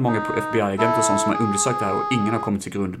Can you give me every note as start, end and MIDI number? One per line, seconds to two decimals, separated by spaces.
0.08 0.57 63
0.78 1.30 64
0.78 1.30 69
1.33 2.48 68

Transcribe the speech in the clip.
många FBI-agenter och sånt som har undersökt det här och ingen har kommit till grund